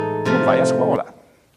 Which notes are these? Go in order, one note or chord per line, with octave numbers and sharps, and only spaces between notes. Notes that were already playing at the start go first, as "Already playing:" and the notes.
Already playing: A2 E3 G#3 D#4 A4
C3 F3 A3